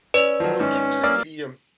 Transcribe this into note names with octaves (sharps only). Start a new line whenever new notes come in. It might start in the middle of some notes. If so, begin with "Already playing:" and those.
C#4 B4 D5 F7
D#3 F3 F#3
G#2 D#3 C#4
A#3 D5 E6 F6